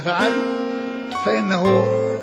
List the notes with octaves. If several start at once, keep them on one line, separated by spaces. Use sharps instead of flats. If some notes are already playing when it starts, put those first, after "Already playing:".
A#3 C4 A#4
F#5 C#6
A2 A#3 C4 C6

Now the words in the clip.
فعل فإنه